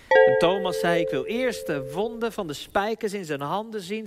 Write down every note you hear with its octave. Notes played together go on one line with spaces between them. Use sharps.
A4 C5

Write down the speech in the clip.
En Thomas zei, ik wil eerst de wonden van de spijkers in zijn handen zien,